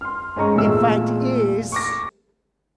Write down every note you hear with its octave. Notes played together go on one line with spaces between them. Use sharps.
C6 F6
G#2 C#4 D#5 A#5 C#6
E2 A#2 A3 G#4 E6
C#6 D6 A#6